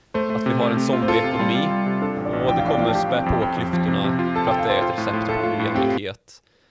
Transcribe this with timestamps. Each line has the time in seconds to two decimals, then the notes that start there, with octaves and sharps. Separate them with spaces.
0.14 A3 C5
0.30 A3
0.46 C3
0.62 A3
0.77 C3
0.93 F4
1.02 C5
1.08 F4 A4
1.24 C3
1.39 G3
1.55 G3
1.70 G3
1.86 C3
2.01 D4 A4
2.17 A1
2.25 D5
2.33 A1
2.48 F3 G5
2.58 F5
2.64 A2 D5
2.79 F3 F5
2.87 A5
2.95 G4 G5
3.10 C4
3.26 F2
3.42 F2 G5
3.57 F2
3.73 F3
3.88 C3
4.04 C3
4.19 F4
4.35 A4 A5
4.47 G5
4.51 A4
4.59 F5
4.67 A4 C5
4.82 F4
4.98 A2
5.13 A2
5.29 A2 A4
5.43 F4
5.60 A2
5.75 C4 G4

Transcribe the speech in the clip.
att vi har en zombieekonomi och det kommer spä på klyftorna för att det är ett recept på ojämlikhet